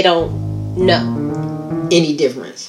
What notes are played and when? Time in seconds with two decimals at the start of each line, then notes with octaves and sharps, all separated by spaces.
0.20 G#1
0.81 A#2
1.15 D3
1.30 D#3
1.71 E3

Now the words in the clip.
don't know Any difference?